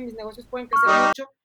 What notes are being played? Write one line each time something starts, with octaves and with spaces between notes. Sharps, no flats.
C#6 F6
G3 D#4 G4